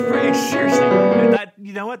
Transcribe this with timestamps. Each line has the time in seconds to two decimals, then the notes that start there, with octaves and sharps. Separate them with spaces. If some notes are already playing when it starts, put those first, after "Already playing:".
Already playing: A#3 B3
0.13 C#4
0.52 C#4
0.72 B3
0.91 G3
1.11 A#3